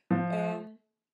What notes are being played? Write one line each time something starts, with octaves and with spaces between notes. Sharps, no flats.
F3